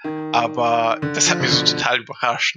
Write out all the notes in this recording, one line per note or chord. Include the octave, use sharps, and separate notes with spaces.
D#3
D3
F3
B2
D3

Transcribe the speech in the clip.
Aber das hat mich so total überrascht.